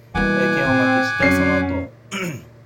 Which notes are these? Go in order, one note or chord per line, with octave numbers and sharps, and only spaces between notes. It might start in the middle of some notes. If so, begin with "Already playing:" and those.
G2 B2 E3 G3 A#3 F#5 G#5 D6
A2 C4 D4
F2 F#3 C#4 C7